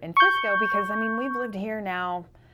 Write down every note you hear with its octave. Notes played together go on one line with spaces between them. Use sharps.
C#6 G6